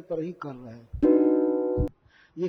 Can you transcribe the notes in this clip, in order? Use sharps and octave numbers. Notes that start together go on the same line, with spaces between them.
D4 D#4 F#4 B4